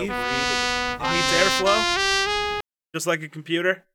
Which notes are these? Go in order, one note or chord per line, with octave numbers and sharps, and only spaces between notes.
B3
C4
F4
G4
G#4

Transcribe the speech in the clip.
You know, breathe. It gets it needs airflow, just like a computer.